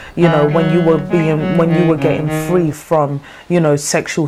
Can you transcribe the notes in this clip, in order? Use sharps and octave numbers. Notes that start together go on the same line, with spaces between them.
E3
F#3
G#3
F#3
D#3
C#3
D#3